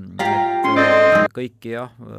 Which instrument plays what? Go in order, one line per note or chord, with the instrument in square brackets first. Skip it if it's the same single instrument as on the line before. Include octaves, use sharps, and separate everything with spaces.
[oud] F4 G4 F5 [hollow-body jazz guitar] A#5
[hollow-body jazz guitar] C#4 [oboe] C6
[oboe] C4 [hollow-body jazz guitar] A4 D5 [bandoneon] D#5
[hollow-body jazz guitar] F2 [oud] G#3 D#4